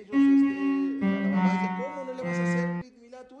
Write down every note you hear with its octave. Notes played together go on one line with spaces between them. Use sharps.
C#4
C#4
G3
F#3
F3